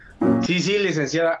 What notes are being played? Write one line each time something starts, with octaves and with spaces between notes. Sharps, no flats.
A#2 F#3 A#3 C#4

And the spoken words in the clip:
sí, sí, licenciada.